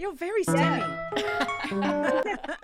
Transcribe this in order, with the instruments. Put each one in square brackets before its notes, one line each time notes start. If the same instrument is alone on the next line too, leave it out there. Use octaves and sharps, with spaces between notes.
[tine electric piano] E3
E5
E5
G#4
F5
C#6
G3
D4
C5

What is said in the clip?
You're very STEMmy. Yeah.